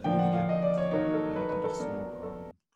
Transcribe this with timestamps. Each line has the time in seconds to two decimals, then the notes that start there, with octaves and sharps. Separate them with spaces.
0.04 D3 F3 A#3 D4 G5
0.19 F#5
0.33 F5
0.49 D#5
0.62 D5
0.78 C#5
0.91 D#3 F#3 A#3 D#4 C#5
1.14 A4
1.36 B4
1.49 B4
1.64 A4
1.79 F#3 B3 D4 A#4
2.23 A4